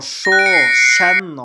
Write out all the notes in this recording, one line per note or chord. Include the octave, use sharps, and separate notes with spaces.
A#6
F#6
D7
C#7
C7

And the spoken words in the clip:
se, kjenne